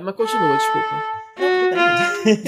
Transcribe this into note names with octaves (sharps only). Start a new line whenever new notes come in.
A4
F#4
F4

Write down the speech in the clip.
mas continua, desculpa. Não, tudo bem.